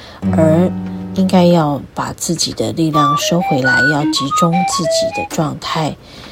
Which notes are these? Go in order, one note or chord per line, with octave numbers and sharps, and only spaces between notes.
G2 F#3
D6
D#5
G5
F#6
D#4
C#6
D#6
G5
C#6
E5
G#5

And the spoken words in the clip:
而应该要把自己的力量收回来，要集中自己的状态，